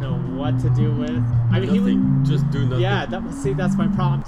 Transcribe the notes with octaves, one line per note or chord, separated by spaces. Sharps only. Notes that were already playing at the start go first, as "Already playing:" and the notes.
Already playing: C3
F3
C4
B2
B2
G#3
B3
A#2
A#2
F#3
G3
C4
C#3
E3
A#3
B2
B2
F#3
A#3
C#4
D3
G3
A3
C#3